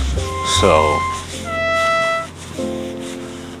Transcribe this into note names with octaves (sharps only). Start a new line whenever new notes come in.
C6
E5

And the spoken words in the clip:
So